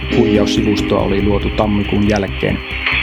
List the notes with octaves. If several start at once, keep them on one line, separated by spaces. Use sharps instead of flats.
A3 C4 D#4 G#4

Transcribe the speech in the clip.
huijaussivustoa oli luotu tammikuun jälkeen.